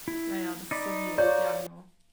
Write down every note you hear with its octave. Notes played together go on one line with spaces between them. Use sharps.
E4
D#4 D5 B5
F4 F#4 C#5 D5 A#5 G6